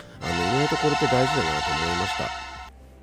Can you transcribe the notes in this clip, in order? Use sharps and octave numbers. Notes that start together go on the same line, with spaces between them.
F5 F#5 A5 A#5 C6 E6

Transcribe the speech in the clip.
あの意外とこれって大事だなと思いました。